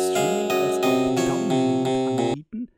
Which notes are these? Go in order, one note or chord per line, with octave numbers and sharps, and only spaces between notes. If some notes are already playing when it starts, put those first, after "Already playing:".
Already playing: F#2
G#3 F5
F#2 D#5
C3 D#5
F3 C#5
C3
C3
A#2